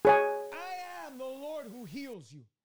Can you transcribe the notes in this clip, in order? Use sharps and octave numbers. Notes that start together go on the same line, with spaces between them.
G#4 C#5 G#5